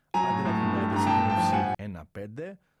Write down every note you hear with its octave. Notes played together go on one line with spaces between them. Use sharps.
F#3 G#5 A#5
A2
A2
G2
G3
G2
A#5
A2 G5 A5
A2
G5 A5
F3
G3 F#5 G#5